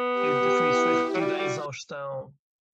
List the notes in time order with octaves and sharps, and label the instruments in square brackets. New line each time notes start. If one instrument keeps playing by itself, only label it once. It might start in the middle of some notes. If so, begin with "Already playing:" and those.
Already playing: [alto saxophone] B3
[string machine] G4
E4
[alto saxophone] F#3
[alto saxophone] G3 [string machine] F#4
[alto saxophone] G3